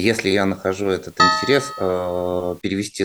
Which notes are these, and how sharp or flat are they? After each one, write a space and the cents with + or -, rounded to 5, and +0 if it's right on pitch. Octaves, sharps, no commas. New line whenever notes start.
D#5 +35 A5 +0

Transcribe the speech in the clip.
если я нахожу этот интерес, э, перевести